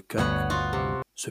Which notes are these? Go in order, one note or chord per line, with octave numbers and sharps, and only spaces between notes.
G1 D2 D3 B3 C#5 F#5
F4 F#4
C3